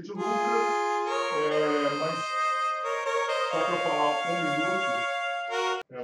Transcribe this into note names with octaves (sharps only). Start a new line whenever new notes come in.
F4 G#4
A#4 C#5
C5 D#5
A#4 C#5
A#4 C#5
C5 D#5
C#5 F5
F#4 A#4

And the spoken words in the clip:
de Lucas, é, mas só para eu falar um minuto, é,